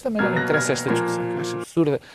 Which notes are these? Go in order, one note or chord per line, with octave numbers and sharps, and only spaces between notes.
B2 F#3 A#3 F6 G#6
F#6 A#6
F6 G#6
A#2 F3 A#3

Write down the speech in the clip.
Também não me interessa esta discussão, que eu acho absurda.